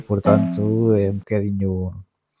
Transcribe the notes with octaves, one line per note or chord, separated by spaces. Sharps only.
F3 C4 E5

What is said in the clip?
Portanto, é um bocadinho